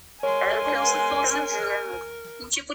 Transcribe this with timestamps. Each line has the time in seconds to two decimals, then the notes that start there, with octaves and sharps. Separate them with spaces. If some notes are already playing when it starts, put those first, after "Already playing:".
0.23 G#3 A#4 C#5 G#5 C6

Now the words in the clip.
era É o que eu entendia mesmo. Um tipo